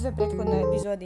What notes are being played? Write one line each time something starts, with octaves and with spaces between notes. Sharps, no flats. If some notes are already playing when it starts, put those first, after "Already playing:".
Already playing: D#2
D#2
G#4
F#3
A4
D#3
C5